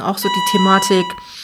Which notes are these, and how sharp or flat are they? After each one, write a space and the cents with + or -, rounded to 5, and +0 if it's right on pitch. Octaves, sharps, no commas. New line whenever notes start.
B5 -15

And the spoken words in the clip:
Auch so die Thematik,